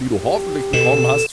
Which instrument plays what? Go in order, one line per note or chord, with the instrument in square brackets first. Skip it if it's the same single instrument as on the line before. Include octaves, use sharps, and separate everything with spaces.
[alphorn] G4
[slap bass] B2 [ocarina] A4 [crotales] E7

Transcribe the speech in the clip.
die du hoffentlich bekommen hast